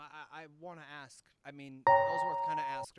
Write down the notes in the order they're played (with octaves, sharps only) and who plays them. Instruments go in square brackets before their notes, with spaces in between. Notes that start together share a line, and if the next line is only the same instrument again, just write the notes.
[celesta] C#5 G5 [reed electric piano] A#5